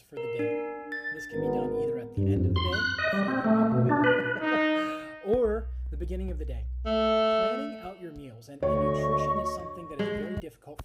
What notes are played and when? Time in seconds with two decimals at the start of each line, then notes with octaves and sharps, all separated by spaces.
0.17 A#4
0.39 D4
0.92 A6
1.32 G#1 B3 A#4
2.17 G2
2.36 F2
2.56 C6
2.72 F#6
2.98 D#5
3.13 G3
3.28 C4
3.45 A3
3.72 B2
3.89 D4
4.04 B4
4.41 D#4
5.45 B1
6.86 A3
8.63 D2 C#5 D#5 C#6
9.99 G#3